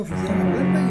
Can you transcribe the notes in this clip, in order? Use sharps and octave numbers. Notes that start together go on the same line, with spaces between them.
F#2
F#2 G#3
F#3
C#3 F3
F#3
C#3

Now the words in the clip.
ofrecieron la planta y